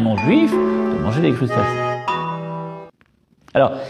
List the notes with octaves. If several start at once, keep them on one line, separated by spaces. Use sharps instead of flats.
A3 A5
F#3 F#4 G4
B2 G#4 D#5
E2 E3 F#4 B5 D#6
G3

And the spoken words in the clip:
non-juif de manger des crustacés. Alors,